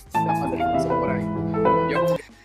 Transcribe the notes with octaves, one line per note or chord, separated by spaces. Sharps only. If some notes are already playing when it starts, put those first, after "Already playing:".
A2 E3 A5
G#5
E2 C3 E3
F5
E2 C3 E3 E5
B4
G#2 E3
G#2 E3
A4
F2 E3 B4
E3 C5